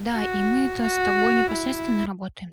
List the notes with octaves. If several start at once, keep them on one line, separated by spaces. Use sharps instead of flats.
F#4
F#4
E4